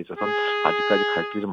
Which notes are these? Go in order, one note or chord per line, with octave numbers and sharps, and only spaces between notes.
G#4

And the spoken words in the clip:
있어서는 아직까지 갈 길이 좀